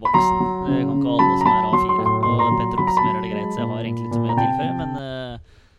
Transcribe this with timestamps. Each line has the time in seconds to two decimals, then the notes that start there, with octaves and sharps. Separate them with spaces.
0.05 B5
0.14 F#3 A#5 C6
0.40 F#3
0.67 C#3
0.93 C#3
1.19 F#3 A5 B5
1.41 A#5
1.45 F#3 A5 B5
1.73 F#3 C6
1.89 C6
1.98 A2
2.06 C6
2.23 A#2 C6
2.39 A#5 C6
2.51 F#3
2.78 F#3 B5
2.87 A#5
2.97 A5 B5
3.04 F#3
3.31 G#3
3.57 A#2
3.84 A#2
4.11 A#2
4.29 A#5
4.36 C3 G5 A5
4.63 C3